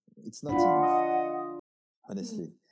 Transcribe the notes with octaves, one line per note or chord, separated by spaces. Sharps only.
D4 F4 F#5 B5
D#5